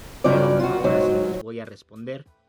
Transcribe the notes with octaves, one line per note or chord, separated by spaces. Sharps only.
G2 C#3 F#3 F4 D5
F4 F#4
G#2 F#3